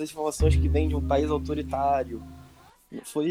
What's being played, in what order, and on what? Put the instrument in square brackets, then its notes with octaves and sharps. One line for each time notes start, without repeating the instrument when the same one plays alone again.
[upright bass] D#2 C3